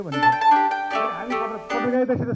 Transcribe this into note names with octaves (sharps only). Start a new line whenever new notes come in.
D4 A4
A5
G5
A5
D4 G4 G5
G5
A3 D4 G4 D5
A3 G4
B3 D4 G4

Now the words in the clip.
भन्छ होइन हामी पत्र पत्रकारितासित